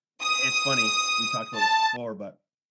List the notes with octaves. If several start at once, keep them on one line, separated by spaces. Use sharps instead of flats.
D#6
A5